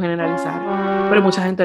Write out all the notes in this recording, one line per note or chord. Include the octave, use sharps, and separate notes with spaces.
C#4 F4
G3 F#4